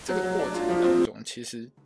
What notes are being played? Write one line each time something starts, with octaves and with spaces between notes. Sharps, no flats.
F#3
F#3
D4
F4
F3
C4